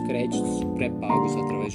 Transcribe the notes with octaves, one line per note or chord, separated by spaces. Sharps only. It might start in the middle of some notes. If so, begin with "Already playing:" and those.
Already playing: A#2 F3 A3 D4 A5
F3 G#3 B3 D4
D3 G3 A#3 A#5 C6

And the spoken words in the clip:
créditos pré-pagos através